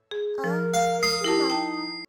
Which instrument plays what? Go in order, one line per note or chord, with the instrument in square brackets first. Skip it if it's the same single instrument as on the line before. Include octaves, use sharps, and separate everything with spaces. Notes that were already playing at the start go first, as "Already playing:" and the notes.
[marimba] G#4
[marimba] F3 [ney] A#4
[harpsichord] F5
[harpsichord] D#6 [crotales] C7
[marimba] E4 A#4 A5 [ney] G4
[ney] D#4 [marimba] G5 A5